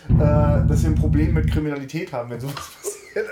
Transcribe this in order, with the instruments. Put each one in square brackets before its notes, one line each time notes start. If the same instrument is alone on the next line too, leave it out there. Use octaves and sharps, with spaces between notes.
[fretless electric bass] G#1 D2 A#2 E3